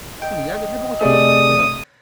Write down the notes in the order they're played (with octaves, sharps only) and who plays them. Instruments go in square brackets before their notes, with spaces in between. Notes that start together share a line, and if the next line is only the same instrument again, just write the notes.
[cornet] D#5 [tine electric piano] G5
[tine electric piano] C3 G#4 [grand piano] A3 D5 [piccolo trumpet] D#6